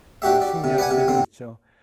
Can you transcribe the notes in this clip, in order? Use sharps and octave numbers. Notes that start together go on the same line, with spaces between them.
D4 F#4 G4 E5
D5
C3
B4 D5 F#5 G#5
C3
D3 C4